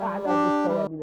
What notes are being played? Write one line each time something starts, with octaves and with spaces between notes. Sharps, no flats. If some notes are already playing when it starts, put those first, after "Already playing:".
Already playing: G3
D4 G4
G3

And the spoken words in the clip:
أعلى مستوى من